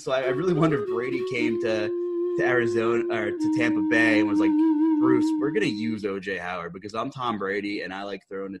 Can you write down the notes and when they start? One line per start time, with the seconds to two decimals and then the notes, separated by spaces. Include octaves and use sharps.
0.23 F#4
0.55 G#4
0.62 A#4
0.69 G#4
0.86 F#4
1.11 F4
1.18 F#4
1.39 D#4
1.49 F4
3.38 D#4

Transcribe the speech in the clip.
So I, I really wonder if Brady came to to Arizona or to Tampa Bay and was like, Bruce, we're gonna use OJ Howard because I'm Tom Brady and I like throwing the